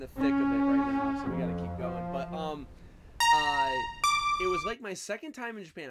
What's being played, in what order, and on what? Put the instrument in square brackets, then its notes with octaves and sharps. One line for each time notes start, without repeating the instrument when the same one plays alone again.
[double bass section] C#4
F2
F3
[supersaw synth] A#5
D6